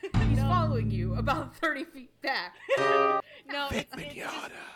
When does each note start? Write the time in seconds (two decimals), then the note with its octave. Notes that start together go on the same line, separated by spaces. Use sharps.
0.14 A1 D3
2.77 C#3 G4 D#5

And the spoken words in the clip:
he's No. following you about 30 feet back. no, Vic it's, it's just,